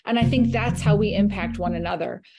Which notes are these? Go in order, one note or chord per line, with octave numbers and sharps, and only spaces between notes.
F1 F2 C3 F3
A#3
F3
D#3
F3
G#3
A#3
A#3